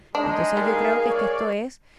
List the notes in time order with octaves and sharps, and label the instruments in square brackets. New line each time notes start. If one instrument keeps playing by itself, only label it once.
[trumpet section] G#3 D#4 [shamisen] D4 [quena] D#5
[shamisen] G3 [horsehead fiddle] G#4 F5 [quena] A#4
[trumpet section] C#5 [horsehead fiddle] D5